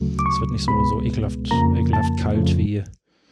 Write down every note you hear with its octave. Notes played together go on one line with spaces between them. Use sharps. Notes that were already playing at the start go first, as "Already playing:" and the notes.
Already playing: D2 C#3 F#3 A3
D6
C#6
C#2 B2 G#3 B3 B5
F2 C#3 F3 A#3 A#5
A5
F2 C#3 F3 A3